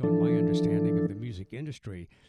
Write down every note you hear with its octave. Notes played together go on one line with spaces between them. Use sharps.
E3 F3 D4 A4